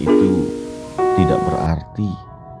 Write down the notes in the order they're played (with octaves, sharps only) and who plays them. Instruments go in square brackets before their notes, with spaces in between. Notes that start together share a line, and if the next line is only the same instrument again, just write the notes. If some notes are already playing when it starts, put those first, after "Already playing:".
[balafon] B3 D4 F4 G#4 [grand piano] A#4
[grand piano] F#4